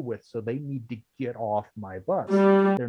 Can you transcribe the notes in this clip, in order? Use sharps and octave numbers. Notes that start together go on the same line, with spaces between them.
G3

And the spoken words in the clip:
with. So they need to get off my bus. They're